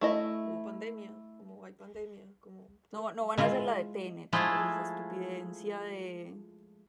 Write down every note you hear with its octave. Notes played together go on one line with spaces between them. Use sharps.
A3 E4 D#5
G#3 E4 F4
F3 G#3 A3 E4 F4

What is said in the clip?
Hubo pandemia, como hay pandemia, como... No, no van a hacer la de Tenet, pues esa estupidencia de...